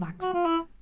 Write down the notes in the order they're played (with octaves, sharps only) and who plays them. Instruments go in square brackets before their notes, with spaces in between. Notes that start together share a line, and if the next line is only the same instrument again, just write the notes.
[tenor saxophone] F#4
F4
E4